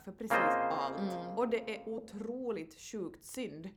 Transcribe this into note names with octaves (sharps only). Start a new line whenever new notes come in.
C#3 A#3 C4 F4 C5 D#5